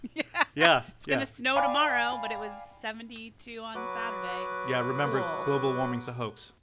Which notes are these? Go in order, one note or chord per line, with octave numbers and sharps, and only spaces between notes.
D5 F5 G5 G#5 B5 D6
F#3 F#4 B4 D6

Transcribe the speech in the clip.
yeah. Yeah. It's yeah. gonna snow tomorrow, but it was 72 on Saturday. Yeah, remember Cool. global warming's a hoax.